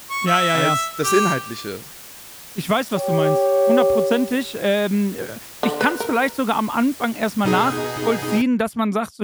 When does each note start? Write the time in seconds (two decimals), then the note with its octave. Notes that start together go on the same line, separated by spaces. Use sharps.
0.10 C#6
0.27 E5
1.04 G4
2.95 G4 C#5
5.63 D3
5.81 B4
6.00 A#4
7.45 B2 D#4 G#4